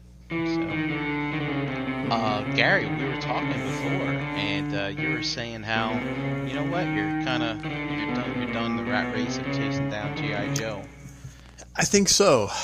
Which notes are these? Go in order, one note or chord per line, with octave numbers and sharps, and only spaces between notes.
E3
D#3
D3
D#3
D3
C#3
C3
C3
A#2
C3
C#3
D3
D#3
C#3
D3
D3
D3
C#3
C3
D3
C#3
C#3
D3
D#3
A#2
B2
C3
C#3
C#3
D#3
D#3
D3
D3
B2
C3
B2
A#2
B2
B2
C3
C#3
D3
D#3
D3
C3
C#3